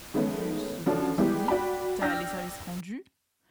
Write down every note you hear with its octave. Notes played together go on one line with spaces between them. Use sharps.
D#3 G#3 A3 B3 C#4
C#3 F3 C#4 D4 F#4 A4
E3 G3 G#3 B3 E4 G4
F#4 D5 G5 B5
D5 G5 E6 F6 G6 A#6